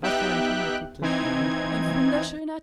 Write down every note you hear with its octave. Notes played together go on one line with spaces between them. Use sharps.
B3 D#4 G4 E5 G5 F#6
E3 C4 D#4 G#6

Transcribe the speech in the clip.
was für ein schöner Titel. Nein. Ein nein. wunderschöner